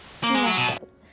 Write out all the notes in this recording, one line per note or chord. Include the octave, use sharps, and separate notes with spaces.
A#3
G#3
F#3
B2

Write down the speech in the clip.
になっちゃう。